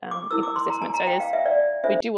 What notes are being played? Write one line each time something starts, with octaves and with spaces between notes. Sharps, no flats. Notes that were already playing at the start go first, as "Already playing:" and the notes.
D6
E4 A#4 E6
D6
C6
A#5
A5
A#5
G5
F5
E5
D5
D4 F4 A4 C5 E5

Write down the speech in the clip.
um, impact assessment. So there's, we do